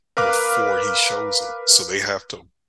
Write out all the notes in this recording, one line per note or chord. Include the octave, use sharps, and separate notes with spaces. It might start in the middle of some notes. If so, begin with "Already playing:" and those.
A#4 B4 F5 D6 F6 F#6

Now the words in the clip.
before he shows it. So they have to